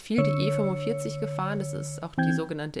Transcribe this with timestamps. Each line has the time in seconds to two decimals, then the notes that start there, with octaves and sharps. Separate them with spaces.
0.18 D3 C#5 E6 C#7
2.18 E3 C4 G5 G6 G#6